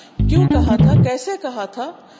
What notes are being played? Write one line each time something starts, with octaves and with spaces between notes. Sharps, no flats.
G#1
C#3
D#2 D4
A#3 D4
D2 D#3 G#3 A3
A2 C3 E3 F3